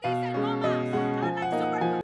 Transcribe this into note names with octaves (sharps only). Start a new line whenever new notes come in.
B2 F5
G#3 C#4
B2 D#5
G#3 C#4 F#5
F3 G#5
F#5
A#3 D#4
F#5
F3 G#5